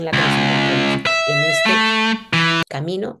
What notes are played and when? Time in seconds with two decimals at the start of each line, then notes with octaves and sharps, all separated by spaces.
0.13 C#2
1.06 E5
1.66 A3
2.33 E3